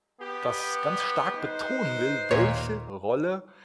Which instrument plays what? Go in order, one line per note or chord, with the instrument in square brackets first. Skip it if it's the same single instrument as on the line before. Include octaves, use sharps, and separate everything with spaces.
[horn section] B3 G4
D#4 B4 C5
[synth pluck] D#2 A#2 C#5